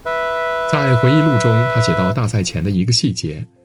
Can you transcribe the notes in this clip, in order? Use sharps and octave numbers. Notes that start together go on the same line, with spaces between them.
B4 E5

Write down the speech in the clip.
在回忆录中，他写到大赛前的一个细节：